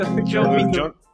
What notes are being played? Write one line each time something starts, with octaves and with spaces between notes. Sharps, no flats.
C3 F3 G#3 C4
C3 F3 G#3 C4 F5